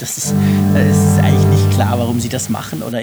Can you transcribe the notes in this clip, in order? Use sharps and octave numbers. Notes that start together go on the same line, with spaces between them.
G2 D3 D#3 G3 A3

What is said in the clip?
Das ist, es ist eigentlich nicht klar, warum sie das machen oder